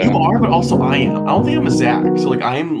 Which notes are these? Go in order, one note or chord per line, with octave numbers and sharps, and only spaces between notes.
D#2 C#3 F#3 D#4
D#2 C#3 B3 F#4
F#1 F#2 C#3 B3 G#4
D#3 G#3 D#4
B1 B2 B3
D#3 F#3 B3 D#4
D#3 F#3 B3 F#4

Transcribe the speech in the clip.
You are, but also I am. I don't think I'm a Zach. So like I'm